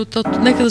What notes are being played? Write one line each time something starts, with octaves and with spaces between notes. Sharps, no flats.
F2 D3 F#3
B3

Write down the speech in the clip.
от тото, нека да